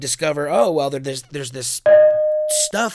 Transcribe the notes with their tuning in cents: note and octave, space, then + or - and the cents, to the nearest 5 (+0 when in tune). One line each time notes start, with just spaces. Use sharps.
D#5 -30